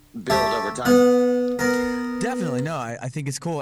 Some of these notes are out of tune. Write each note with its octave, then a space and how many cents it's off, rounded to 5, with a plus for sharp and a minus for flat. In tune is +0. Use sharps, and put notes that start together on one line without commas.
A3 +0 G4 +0 E5 +0
B3 +0 F#5 -30
B3 +0 A#4 +0